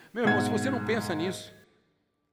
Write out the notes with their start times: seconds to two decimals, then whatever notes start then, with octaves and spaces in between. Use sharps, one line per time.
0.24 B1 G#2 F#5 G#6